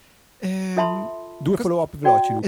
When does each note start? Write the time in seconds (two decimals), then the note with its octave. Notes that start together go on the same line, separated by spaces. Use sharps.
0.76 F4 A4 E5 A5 B5 C6
2.04 F#4 D5 G5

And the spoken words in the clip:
Ehm, Due cos- follow up veloci, Luca.